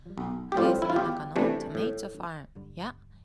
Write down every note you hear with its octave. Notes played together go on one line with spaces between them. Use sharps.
B1
G4
A2 G3 C4 F4
E4
F4
E2 G4
C3 E3 A3 D4
A2